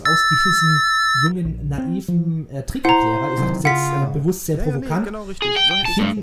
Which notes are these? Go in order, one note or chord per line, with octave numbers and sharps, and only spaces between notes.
E6 A6
A#1
C4
F3
E4 C5 F#5 A#5
C3 D#3 F#3
C#3 F4 F#5 B6
G#4
G5
G5
A5
G2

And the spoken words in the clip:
aus diesem jungen, naiven äh, Trickerklärer, ich sage das jetzt äh, genau. äh, bewusst sehr ja, provokant, ja, nee, genau richtig. So hätte hin,